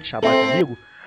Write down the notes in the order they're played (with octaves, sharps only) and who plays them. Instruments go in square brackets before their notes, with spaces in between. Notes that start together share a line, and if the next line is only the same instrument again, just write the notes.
[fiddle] C4 [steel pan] A4 C5 E5 A5 C6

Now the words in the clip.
de chamar de amigo,